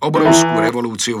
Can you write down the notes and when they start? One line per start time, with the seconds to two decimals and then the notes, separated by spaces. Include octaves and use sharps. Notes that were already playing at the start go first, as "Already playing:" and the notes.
0.15 D#3
0.25 E3 E4 A4 E5 B5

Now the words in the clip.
obrovskú revolúciu